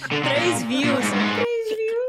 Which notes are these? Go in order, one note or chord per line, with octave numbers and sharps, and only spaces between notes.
D3
C3
A#2
A#2
G#2
G2
G#2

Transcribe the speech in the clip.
três views. Três views.